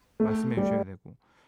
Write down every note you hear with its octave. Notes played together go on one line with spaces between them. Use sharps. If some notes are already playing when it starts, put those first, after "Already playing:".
A3
G3